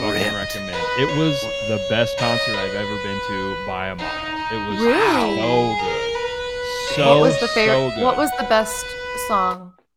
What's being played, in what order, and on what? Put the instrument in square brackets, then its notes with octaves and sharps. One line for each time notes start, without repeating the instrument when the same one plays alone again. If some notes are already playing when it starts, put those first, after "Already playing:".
Already playing: [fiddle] D#5
B4
C#5
D#5
B4
D#4
D#4
D#4
E4
G#4
A#4
B4
C#5
D#5
E5
F#5
B4
B4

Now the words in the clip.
fucking recommend. It was the best concert I've ever been to by a mile. It was really? so good. So, what was the favorite? So what was the best song?